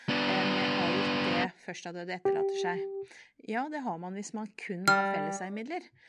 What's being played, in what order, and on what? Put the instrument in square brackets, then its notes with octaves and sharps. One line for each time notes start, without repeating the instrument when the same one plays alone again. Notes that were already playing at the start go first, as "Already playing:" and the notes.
[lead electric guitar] B3 D4
[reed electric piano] G4
[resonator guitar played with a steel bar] G3 [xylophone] F6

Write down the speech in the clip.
med alt det førstadøde etterlater seg. Ja, det har man hvis man kun har felleseiemidler,